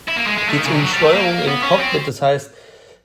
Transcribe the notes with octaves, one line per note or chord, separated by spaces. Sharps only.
E4
A#3
G#3
G#3
A3
D#3
C#3
C3
F#3
G3
A3
A#3
B3
C#4
C4